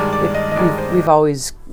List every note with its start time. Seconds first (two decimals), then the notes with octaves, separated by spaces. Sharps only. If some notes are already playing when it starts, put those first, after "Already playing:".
Already playing: G2 D#3 G#3 D5
0.13 D5
0.34 D#5
0.52 D#5
0.56 G2 D#3 G#3 D5
0.78 C5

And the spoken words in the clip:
it we've we've always